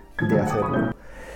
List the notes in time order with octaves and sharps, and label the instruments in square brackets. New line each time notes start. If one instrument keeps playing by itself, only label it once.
[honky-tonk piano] F3 G#6
A1 D2 F#3 A5
F#5 G5 A5 D6 D#6
B1 B5 C#6 D#6
B1 A2 E3 B3 C#4 G6